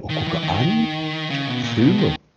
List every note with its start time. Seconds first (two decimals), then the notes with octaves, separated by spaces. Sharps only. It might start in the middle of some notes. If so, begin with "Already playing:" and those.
0.10 D#3
0.28 E3
0.44 D#3
1.30 C#3
1.47 B2
1.63 A#2
1.81 B2
1.98 D#3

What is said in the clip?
Oh, gucke an. Filme?